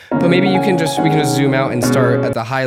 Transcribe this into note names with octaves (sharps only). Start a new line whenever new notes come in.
C#3 E3 A#3 C#4 A#5
F#5
G#5
G#5
D#3 G#3 C#4 F#5
B2 G#3 C#4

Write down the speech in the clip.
But maybe you can just we can just zoom out and start at the high